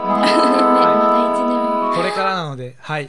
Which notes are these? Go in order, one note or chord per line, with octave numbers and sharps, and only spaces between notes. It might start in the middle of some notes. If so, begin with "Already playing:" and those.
Already playing: G#3 B3 E4
G#4
A4
F#4
G#4
A4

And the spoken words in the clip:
まだ1年目、はい。まだ1年目。これからなのではい。